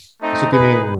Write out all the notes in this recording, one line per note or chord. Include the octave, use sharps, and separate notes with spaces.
A3 C4 D#4
D#4 G#4 B4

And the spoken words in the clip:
esto tiene,